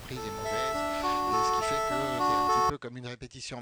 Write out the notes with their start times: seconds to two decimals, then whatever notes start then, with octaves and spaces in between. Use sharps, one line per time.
0.16 A4
0.45 E5
0.74 D4
1.03 F#4
1.32 A4
1.62 E5
1.91 D4
2.19 F#4
2.49 A4